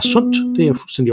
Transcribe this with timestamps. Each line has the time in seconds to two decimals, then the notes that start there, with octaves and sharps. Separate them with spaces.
0.05 B3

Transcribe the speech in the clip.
sundt, det er jeg fuldstændig